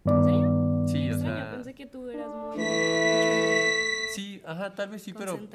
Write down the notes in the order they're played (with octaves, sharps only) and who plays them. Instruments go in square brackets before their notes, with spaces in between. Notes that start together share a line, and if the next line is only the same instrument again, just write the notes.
[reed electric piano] G2 D#3 B3 D5
[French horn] D4
[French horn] E3 [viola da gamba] A3 [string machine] B6